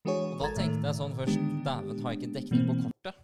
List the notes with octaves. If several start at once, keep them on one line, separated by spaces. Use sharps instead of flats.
E3 G#3 D4 F#4 G#4 C#5
A1 A4 A#4 A#5 G#6 A6
A2 D#3 A3
D3 D#3 G#3 B3 D4 G4
B2 E3 A#3 C4